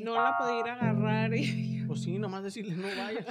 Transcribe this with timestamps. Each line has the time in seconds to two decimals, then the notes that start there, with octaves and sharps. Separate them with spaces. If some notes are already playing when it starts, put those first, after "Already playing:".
0.15 F5 G5 A#5 C#6 D#6 F6
0.81 C3 F3 A3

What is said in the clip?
No la podía ir a agarrar y... Pues sí, nomás decirle no vayas.